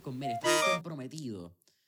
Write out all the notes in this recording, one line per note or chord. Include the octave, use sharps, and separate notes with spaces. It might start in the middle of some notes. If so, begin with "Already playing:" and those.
F5
D#3 F4 A#4 D#5 B5
A#3 C#5 D6